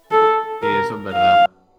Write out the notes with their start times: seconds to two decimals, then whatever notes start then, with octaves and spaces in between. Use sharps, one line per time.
0.11 A4
0.62 A#4
1.13 F5